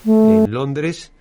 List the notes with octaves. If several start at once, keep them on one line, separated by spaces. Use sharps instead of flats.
A3